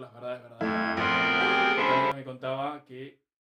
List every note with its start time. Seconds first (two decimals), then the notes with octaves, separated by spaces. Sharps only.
0.61 F2 A3 E4 G#6
0.97 A#1 B3 C4 A#4 F#5 C6
1.39 F#3 G4 G#4
1.77 G3 C#4 D4 A4 C5 E5 B5